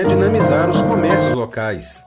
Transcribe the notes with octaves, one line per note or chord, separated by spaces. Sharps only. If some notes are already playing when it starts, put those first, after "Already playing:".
G1 G2 D#3 A#4
G1 G2 D#3 C5
G1 G2 D#3
D#3 C5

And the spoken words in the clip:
a dinamizar os comércios locais.